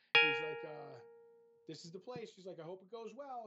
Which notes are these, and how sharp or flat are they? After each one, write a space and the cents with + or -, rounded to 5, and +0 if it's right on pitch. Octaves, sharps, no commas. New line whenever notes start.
A#4 +0 G#5 +0